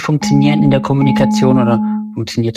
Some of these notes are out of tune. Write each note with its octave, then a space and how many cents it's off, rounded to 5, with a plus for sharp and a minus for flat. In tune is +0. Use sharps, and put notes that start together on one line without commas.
G#3 +10
G#3 +40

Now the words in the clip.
funktionieren in der Kommunikation oder funktioniert